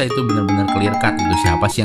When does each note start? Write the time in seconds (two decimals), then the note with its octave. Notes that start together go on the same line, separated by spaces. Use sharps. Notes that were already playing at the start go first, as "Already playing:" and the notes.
0.10 G#4 D#6
0.29 D4 D#6
0.48 D4 G#5
0.68 A#3 G5
0.86 A#3
0.94 G5
1.06 D#4
1.19 G#5
1.25 D#4
1.33 A#5
1.44 F4 G#5